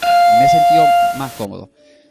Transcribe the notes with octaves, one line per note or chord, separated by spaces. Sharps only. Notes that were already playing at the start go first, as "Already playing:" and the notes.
F5